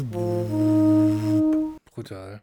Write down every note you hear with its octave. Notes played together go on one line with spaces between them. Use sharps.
F3
D#4
D#4